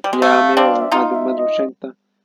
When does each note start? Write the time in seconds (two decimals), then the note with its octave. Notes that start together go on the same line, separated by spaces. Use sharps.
0.04 G3
0.13 G#3
0.21 A3 F5
0.57 C4 D4 F5
0.81 E5
0.92 D#4 F4 F5
1.10 F5
1.15 E5
1.38 D#5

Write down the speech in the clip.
que ya mido más de un metro ochenta,